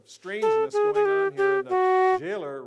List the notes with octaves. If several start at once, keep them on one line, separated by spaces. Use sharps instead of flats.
A4
G#4
G#4
G4
G4
F#4